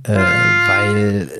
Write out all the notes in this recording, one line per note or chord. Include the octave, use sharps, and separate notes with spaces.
F4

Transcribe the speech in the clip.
äh, weil